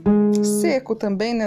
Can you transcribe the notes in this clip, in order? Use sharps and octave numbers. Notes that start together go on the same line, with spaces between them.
G#3